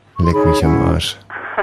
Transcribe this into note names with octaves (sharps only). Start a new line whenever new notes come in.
C#6
C6
D#4 G#4 C#5 B5
B5
C#4 E4 G#4 F#5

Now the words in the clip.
Leck mich am Arsch.